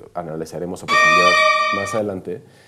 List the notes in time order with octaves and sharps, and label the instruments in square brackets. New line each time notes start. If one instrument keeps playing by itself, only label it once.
[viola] D#5 D6